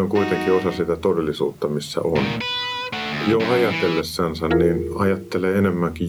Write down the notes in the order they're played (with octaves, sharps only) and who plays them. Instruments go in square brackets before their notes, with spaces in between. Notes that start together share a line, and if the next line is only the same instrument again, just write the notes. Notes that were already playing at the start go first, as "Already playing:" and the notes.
[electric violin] D#4 F#4
[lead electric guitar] A#2 D#3
B4
A3 F#5
D2
F#2
E3
[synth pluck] E4 F4 G#4 A#4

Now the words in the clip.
on kuitenkin osa sitä todellisuutta, missä on. Jo ajatellessansa, niin ajattelee enemmänkin